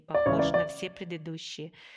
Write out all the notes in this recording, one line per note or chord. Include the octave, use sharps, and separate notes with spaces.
D5
C#2 C#3 E3 C#5
D5
D5